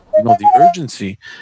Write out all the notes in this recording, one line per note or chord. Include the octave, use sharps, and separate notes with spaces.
D#5
F5
G#5
F#5
F5